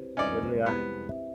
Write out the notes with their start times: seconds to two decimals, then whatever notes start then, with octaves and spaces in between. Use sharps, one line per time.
0.17 C2 F2 G#3 C#4 D#4 D5
0.66 B3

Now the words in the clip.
gua dulu ya.